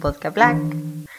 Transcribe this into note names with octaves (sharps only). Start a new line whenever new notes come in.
D#3 E3 D4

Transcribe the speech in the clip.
vodka black,